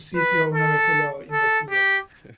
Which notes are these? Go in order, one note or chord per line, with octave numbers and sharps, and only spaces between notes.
B4
A4
A4
G4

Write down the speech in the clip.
sitio una vez que lo investigo.